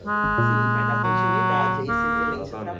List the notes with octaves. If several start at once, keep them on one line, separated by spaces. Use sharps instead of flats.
G#3
G#1
A#2
F#3
D1 A#3